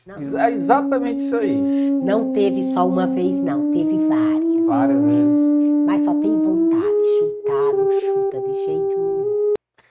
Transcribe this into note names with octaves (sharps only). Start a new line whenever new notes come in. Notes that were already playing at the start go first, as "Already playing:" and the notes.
C#4
C#4
C4
C#4
D4
D#4
E4
C#4
D4
D#4
E4
G#4
G#4
G4
G4
G4
G#4